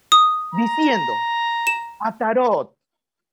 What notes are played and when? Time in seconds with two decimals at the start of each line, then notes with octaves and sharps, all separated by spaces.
0.12 D#6
0.54 A#5
1.67 E7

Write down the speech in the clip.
diciendo, Atarot,